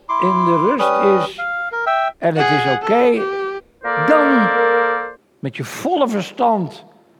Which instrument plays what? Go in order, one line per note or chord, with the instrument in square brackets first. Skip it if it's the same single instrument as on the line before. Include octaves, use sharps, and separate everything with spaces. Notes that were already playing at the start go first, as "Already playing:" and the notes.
[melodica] E4 C6 D6
G3 C#4 B4 D#6
F5
A#4
E5 G5 E6
[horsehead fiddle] G#4 F#5
A4
G4
[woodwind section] A#3 A4 A#4 C5 D5